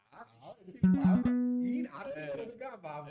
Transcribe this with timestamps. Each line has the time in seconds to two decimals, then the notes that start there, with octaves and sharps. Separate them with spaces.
0.83 F#3
0.94 C#4
1.04 F#3
1.15 B3
1.25 B3